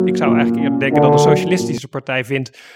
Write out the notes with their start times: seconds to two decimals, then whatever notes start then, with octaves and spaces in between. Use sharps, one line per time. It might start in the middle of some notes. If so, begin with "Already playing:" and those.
Already playing: F#3 A#3
0.26 A#2
0.59 C#4
0.92 D3 A#3
1.25 F#3
1.59 A#2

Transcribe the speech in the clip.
Ik zou eigenlijk eerder denken dat een socialistische partij vindt